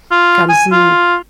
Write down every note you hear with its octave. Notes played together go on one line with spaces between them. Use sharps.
F4
G#5
F4